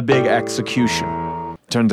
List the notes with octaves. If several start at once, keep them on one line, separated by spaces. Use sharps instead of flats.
A2 G3
E2 A#5